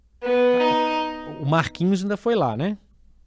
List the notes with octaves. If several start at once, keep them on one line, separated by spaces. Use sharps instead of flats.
B3
D#4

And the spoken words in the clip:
É, o Marquinhos ainda foi lá, né?